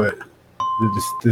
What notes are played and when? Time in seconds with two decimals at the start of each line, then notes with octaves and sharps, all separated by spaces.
0.60 C6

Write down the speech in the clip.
it. The, the